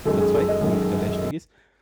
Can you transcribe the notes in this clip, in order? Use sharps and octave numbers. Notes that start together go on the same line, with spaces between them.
F#2 D#3 G#3 A4
G#4
A4
D#5
F#2 D#3 G#3